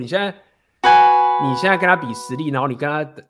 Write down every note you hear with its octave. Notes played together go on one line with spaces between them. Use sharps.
F#4 B4 G#5